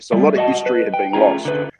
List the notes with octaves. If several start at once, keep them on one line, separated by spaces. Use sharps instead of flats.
G3 A3
F#4 D#5 F#5 A5
B4
G5
A3 C#4 F4 G#4 A#5
D3 B4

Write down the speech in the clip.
So a lot of history had been lost.